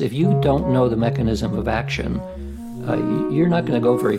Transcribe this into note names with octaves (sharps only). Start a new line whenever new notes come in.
C#3
C#2
F#3
C#2
C#3
C#2
F#3
C#2
C#3
C#2
F#3
C#2
A#3
B2
D#4
F#4
A#3
B2
D#4
F#4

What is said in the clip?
if you don't know the mechanism of action, uh, you're not going to go very